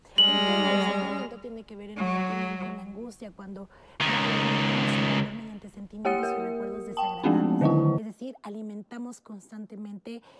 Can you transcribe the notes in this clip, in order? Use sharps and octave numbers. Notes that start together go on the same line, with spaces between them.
G3 G#3 F6 F#7
F#3
C#2 D#3
A#3 G4 F#5 D#6 C#7
A#4
G5 A5
F3 G#3 A3 B3 C4 D4
D3 D#3 F#3 A3 E4